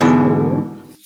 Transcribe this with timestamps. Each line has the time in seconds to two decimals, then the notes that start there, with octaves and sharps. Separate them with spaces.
0.01 G#2 B2 D3 E3